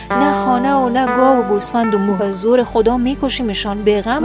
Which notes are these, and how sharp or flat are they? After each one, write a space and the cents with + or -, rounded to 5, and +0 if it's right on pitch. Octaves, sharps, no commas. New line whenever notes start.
G3 +20
B3 -5
A4 +30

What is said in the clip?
نه خانه و نه گاو و گوسفند و مو به زور خدا میکشیمشان به غم